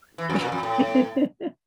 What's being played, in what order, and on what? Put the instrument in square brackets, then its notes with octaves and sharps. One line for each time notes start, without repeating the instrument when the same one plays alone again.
[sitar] E3
F2
A#2
F2
A2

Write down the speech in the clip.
là...